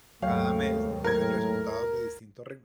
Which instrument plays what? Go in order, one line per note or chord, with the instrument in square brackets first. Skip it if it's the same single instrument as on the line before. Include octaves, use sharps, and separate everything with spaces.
[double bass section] D#2 G#2 [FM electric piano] F#3 C#5 G5 [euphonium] A3 [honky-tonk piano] F5
[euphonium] A2 [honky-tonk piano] A#4 G#6